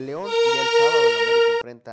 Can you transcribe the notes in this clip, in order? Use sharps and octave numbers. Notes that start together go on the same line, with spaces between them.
A#4 A#5